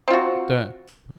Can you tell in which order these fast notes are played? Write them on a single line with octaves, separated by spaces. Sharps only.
C4 F4 F#4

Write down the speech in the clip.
对，